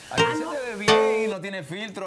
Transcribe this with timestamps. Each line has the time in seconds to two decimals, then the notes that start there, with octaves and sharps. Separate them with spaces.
0.18 A#4 C5
0.88 A3 D5 D#5 F#5 A5